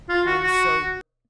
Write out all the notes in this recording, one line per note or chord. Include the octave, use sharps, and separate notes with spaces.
F4
F#4
F#4